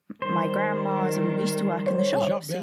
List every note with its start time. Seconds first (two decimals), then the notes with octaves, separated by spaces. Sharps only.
0.22 D#3 G3 C5
1.87 C5 C#5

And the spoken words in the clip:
my grandma's and used to work in the shop. shop, so yeah.